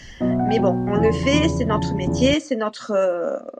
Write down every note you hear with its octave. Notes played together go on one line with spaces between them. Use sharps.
B2 F#3 D#5
E5
F#5
G5
B2 F#3
E2 C#3 F3 G#5
C6
C6
E2 C#3 F3 B5
E2 C#3 F3 A5
E2 C#3 F3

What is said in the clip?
Mais bon, on le fait, c'est notre métier, c'est notre, euh,